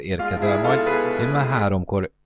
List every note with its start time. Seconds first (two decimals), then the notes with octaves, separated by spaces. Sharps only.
0.19 G#3 F4
0.36 B1
0.42 E4 G#4
0.53 B1
0.64 F4 A4
0.70 B2
0.86 B2 G#4 B4
1.03 B2
1.20 G#3
1.37 G#3